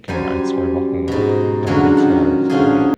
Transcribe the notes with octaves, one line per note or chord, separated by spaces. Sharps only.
F#2 G3 C5 G#5
G#2 B2
A#2 D3 E3 F#3 G#3 C#4
D#3 F#5
D3 F3 C#4 D#4 F4 G#4